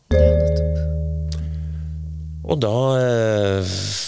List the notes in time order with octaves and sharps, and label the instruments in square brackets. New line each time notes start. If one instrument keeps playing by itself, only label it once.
[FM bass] D#2 [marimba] G#4 C5 D5